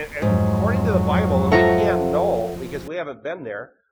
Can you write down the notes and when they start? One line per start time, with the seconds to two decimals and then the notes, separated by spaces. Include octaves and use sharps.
0.22 F2 G#2 F#3
1.52 F3 A4 E5 F#5 A#5 C#6